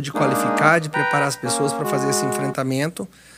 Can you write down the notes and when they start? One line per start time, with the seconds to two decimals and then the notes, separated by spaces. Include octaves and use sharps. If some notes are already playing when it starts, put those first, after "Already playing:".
0.15 G#3 A#3 D4 D#4 G#4
0.94 B4 G5 A#5
1.45 A#3 C#4
1.83 G#3 F#4